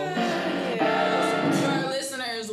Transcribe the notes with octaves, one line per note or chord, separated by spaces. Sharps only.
F#2 F3 G3 A#3
F#2 D#3 D#4 A4 D#5 F5 G5
A1 D3 E3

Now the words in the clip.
Uh, yeah. Um, for our listeners,